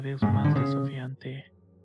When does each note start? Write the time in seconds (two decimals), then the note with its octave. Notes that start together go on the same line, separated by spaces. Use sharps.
0.22 G#2
0.33 G#2
0.44 D3
0.56 C#3